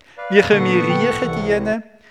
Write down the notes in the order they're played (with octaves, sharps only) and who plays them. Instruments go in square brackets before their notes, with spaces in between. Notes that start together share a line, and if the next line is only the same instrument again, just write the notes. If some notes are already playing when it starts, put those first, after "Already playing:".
[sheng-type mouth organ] B4 D5 F5
[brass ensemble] A#2 B3 [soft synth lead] D3 [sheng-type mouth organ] A4 F#5 C#6
[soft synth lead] G5
[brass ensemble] C2 [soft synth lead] E3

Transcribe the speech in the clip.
Wie können wir Riechen dienen?